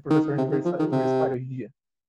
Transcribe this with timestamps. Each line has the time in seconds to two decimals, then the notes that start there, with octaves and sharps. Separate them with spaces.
0.10 D#3
0.38 C3
0.52 D#3
0.65 F3
0.79 D#3
0.92 C3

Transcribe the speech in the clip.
professor universitário hoje em dia.